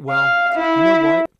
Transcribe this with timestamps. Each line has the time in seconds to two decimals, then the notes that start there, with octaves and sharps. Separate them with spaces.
0.10 F5
0.56 E4